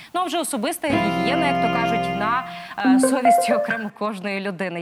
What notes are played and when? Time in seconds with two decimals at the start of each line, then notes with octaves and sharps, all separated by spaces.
0.90 C2 F3 C4 E4 F4
2.85 C4
3.03 C5
3.25 F5
3.38 C5
3.51 D5
3.70 G6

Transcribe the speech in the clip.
Ну а вже особиста гігієна, як то кажуть, на е, совісті окремо кожної людини.